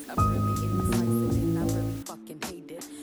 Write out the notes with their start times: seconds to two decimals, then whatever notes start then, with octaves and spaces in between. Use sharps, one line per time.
0.17 G#1 D#6
0.35 G#1
0.54 G#1
0.72 F#3
0.89 A#2
1.07 A#2
1.25 A1
1.42 E3
1.61 A1